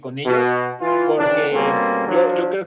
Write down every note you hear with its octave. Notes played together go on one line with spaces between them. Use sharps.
B2
E3 F4
C#2 D#3 E3 D4
B2 G3 A#3 C4 C#4 A4
F3 F#3 D4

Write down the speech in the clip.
con ellos, porque yo, yo creo